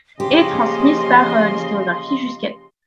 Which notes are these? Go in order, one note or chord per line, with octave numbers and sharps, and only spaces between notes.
C#3 F3 A#3 G4 D#5 C6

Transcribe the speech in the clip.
et transmises par euh, l'historiographie jusqu'à